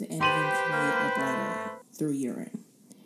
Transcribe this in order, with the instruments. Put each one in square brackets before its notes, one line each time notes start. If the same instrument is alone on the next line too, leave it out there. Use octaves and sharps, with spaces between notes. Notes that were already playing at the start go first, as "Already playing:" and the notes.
[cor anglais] G4 [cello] B4 C5 [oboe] G5 [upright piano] C6 D#7 F#7
[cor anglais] A#3
A3